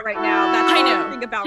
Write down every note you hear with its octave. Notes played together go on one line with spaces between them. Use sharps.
E4 F#4 A4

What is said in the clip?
right now. That's I all I, know. can think about